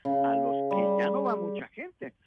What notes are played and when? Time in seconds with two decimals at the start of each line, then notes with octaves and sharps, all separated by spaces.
0.05 C#3
0.71 G3